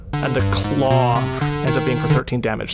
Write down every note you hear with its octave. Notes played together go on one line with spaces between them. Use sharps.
D3
G2
G#2
B2
C3
D3
D#3
D3